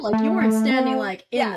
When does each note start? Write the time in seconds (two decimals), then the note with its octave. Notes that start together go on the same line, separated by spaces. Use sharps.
0.13 A3
0.41 A3
0.71 C4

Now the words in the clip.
Like you weren't standing like in Yeah.